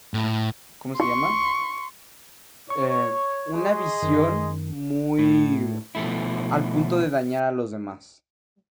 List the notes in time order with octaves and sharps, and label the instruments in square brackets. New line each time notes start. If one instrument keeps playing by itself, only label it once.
[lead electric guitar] A2
[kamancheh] C6 C#6
[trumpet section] C#5 [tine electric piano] C#6
[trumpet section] G#4 D#5 C6
[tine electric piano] F#2 D#3
[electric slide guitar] A2
B2 F3 A3 E4